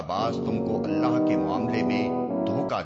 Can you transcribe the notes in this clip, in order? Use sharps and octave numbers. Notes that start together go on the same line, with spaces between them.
F2 C#3 F#3 A#3
D#3 G3 B3 D#4
E2 B2 G3 B3
A2 F#3 A#3 C#4 E4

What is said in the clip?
باز تم کو اللہ کے معاملے میں دھوکہ